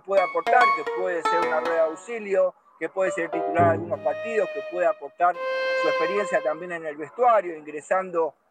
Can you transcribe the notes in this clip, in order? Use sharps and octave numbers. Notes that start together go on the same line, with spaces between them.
C#6
A#3
C#6
A#4
A4
B2
F#3
D5
G4 B4 D#5 F5
G#2 E3 D4 G4 G#4
D#5
C5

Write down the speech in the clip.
puede aportar, que puede ser una rueda de auxilio, que puede ser titular de algunos partidos, que puede aportar su experiencia también en el vestuario, ingresando